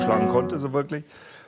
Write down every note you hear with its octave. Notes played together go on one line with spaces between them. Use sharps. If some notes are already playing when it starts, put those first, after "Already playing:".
Already playing: F#3 B3
F#2